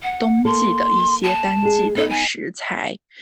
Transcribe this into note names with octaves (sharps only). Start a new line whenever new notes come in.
F#5
A#3 A4 C6
A5
G#3 G#4
B3 D#4 A4
G#5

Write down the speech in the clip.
冬季的一些当季的食材，